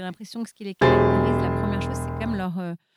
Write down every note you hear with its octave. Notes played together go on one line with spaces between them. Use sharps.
E1 F#3 G4 G#4 C5 A6